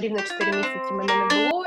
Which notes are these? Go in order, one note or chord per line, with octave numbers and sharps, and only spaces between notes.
G4
F4
E4
D4
C4
A#3
D4